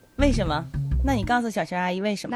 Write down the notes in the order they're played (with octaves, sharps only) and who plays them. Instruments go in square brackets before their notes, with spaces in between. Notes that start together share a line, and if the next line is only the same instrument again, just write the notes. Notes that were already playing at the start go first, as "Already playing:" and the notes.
[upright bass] D1
C#2
C3
C#3
B1
A2
D#4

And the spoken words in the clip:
为什么？那你告诉小陈阿姨为什么？